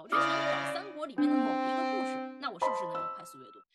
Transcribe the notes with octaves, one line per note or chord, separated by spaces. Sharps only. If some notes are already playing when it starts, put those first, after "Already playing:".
C#3 E4 D5 D6 D#6 F6 A#6
C4 D4
C5 D#5 A5 B5 C6
E6